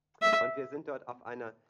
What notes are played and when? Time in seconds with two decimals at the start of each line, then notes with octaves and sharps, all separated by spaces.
0.22 E5